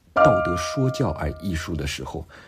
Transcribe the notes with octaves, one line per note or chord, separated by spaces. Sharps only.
D#5 F5 D6 F6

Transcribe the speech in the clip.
道德说教而艺术的时候，